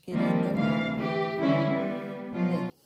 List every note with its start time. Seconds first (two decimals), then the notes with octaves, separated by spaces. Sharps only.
0.12 D#3 F3 G3 A#3 C4
0.52 D2 C3 E3 F5
0.97 E3 G4
1.39 D3 E3 G3 C#4 E4
1.69 G3 B3
2.32 B2 F3 F#3 F4